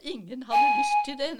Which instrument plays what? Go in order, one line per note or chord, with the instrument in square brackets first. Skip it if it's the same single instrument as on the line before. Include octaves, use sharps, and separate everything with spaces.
[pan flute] G#5